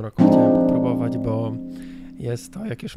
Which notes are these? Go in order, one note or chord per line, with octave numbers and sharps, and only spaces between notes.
F3 G#3 C4 D4 D#4